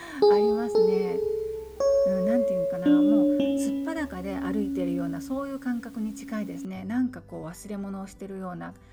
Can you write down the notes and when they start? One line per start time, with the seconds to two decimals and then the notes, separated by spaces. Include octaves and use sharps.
0.22 G#4
0.75 A4
1.80 C#5
2.86 D4
3.40 C#4